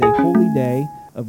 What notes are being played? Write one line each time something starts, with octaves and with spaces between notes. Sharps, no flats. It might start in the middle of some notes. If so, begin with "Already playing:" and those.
G#4 G#5
C#4
A3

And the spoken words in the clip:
a holy day of